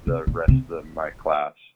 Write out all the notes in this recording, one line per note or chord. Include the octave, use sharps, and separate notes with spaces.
C3
A#2
C3